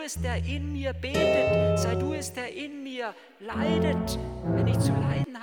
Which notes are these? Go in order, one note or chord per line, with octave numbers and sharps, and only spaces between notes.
E2
C3 A4 D#5
F#2 E3 G#3
F#3
F2 F#3 A3
B1
E2 A2 C3 E3 F3
F1 C#3 C#4